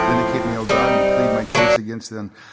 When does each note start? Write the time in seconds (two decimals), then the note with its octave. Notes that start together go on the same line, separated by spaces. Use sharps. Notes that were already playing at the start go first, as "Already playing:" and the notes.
Already playing: A2 F3 C4
0.69 G3 C4 D#4
1.55 F#3 A#3 D4